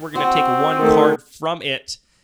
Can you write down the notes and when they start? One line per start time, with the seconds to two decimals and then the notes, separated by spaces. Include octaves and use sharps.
0.15 C4 F#4
0.78 D#3 A3